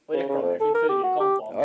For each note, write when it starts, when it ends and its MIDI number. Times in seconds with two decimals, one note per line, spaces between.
0.14 0.24 49
0.29 0.41 49
0.42 0.53 41
0.60 0.71 69
0.74 0.89 70
0.89 0.99 67
1.04 1.18 66
1.20 1.36 67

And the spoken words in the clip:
Og reklamert litt før i kampene.